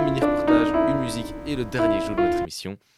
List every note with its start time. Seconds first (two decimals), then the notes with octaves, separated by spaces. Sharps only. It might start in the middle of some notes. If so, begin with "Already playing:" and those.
Already playing: E4 F4
0.22 D4
0.47 D#4
0.74 E4
1.79 E4
2.18 F4